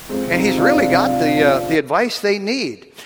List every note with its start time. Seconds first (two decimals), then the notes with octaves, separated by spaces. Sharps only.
0.09 F3 G#3 C4
0.26 C3
0.33 C4 D#4
0.41 F3
0.47 G4
0.57 C3 D4 F4
0.73 F3
0.89 C3
1.05 F3
1.20 C3
1.37 F3
1.52 C3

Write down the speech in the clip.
and he's really got the, uh, the advice they need.